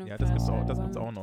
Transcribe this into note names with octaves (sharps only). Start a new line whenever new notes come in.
A#1